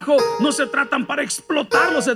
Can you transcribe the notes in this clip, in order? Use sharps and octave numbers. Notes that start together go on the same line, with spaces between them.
G#4 A#4 A#5
A#4 B4 E5 F#5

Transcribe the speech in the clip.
no se tratan para explotarlos, se